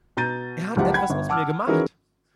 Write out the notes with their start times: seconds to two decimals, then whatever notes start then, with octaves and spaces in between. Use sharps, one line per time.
0.17 B2 A#5 G6 A6 D#7
0.76 F#1 C#2 F#2 F3 G4 F#5
0.94 F#5 G5 B5 G#6
1.10 G1
1.29 F#5 A5 D6 E6 F6
1.67 D#3 E3 C#4 F#4 G#4 A#4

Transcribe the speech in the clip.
er hat etwas aus mir gemacht.